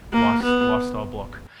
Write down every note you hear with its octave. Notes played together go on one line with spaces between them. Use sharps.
A#3
B3